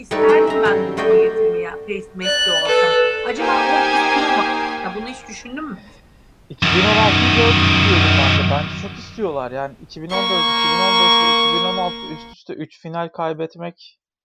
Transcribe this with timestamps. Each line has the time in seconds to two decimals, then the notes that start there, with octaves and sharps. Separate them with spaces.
0.11 G3 A3 D#4 E4 B4 D5
0.28 C4 C#4 C5 G5
0.47 E5 A#5
0.65 F#3 G3
0.97 A3 F#4 C5 D5 D#5 G5
2.24 D5 F#6
2.68 A4 B4
3.36 A#3 D#4 G4 C5 G5 G#5
6.63 F#2 D#3
10.10 A#3 C#6